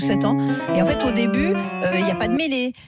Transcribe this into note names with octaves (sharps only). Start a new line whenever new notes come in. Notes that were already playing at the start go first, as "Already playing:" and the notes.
Already playing: C#3 C#4
C4
D#4
E3 E4
A3 A4
G#4
G3 G4
F4
F#3 F#4
F4
E4
F3 F4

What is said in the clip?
7 ans. Et en fait, au début, euh, il n'y a pas de mêlée.